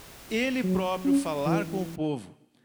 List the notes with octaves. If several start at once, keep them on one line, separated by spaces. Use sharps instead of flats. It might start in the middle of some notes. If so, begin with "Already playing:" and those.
F#3
C#4
E3